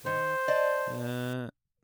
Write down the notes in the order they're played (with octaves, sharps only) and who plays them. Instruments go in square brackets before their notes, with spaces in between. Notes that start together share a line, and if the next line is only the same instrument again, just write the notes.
[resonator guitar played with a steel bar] D#3 [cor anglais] C5
[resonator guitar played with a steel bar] D5 D#5 A5